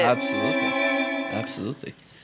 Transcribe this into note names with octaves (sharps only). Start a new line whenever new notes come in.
C4 C#4 E4 E5 A6 D7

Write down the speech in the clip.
Absolutely. Absolutely.